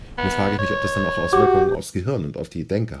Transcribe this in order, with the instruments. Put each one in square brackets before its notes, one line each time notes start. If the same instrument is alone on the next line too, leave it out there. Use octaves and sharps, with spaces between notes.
[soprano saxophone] B3
C#5
[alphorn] F#4 [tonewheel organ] G4